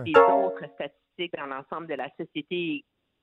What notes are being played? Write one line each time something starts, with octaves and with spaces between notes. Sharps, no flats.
C#4 A#4 C#5 E5 F5 A5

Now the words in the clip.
Ouais. des autres statistiques dans l'ensemble de la société